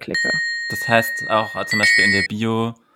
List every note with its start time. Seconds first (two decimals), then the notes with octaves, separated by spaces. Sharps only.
0.14 A#6
1.71 B6
1.83 A#6 C#7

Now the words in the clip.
klicke? Das heißt auch äh, zum Beispiel in der Bio,